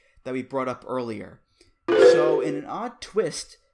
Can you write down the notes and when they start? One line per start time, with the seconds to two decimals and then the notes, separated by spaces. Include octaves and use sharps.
1.88 F4
1.92 A4
1.95 C5
1.99 G4
2.02 B4